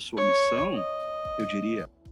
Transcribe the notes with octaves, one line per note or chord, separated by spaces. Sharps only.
C#5
D#5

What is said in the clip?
sua missão, eu diria,